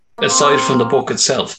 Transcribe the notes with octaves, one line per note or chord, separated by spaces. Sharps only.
A#3
C4
A#4